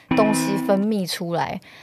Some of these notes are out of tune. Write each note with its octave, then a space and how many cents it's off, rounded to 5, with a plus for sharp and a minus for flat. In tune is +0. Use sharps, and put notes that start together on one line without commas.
E3 -40 C4 -15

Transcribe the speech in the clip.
东西分泌出来，